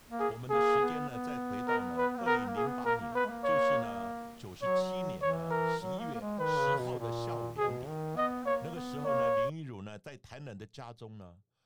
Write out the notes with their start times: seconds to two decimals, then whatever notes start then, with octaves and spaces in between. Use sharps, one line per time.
0.10 A#3
0.20 G#4
0.49 A#3 G#4
0.80 B3
1.09 B3
1.68 A#4
1.97 B4
2.17 A#3
2.26 B3 A#4
2.47 A#3
2.57 G#4
2.67 B3
2.85 A#3 A#4
3.00 A#3
3.15 B3 B4
3.25 G#3
3.30 A#3
3.44 C#5
4.62 F#3 C#5
5.21 E3 C#5
5.51 A#4
5.80 F#3
6.00 A#3
6.14 A#3
6.21 G#3
6.39 D#3 B4
6.59 C#3
6.79 B2
6.99 A#2
7.57 B2 G#4
7.87 D#3
8.16 B3 D#5
8.46 A#3 C#5
8.75 B3
9.05 A#3 C#5